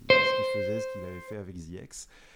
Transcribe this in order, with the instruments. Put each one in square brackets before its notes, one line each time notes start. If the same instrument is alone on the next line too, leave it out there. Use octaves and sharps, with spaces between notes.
[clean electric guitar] C5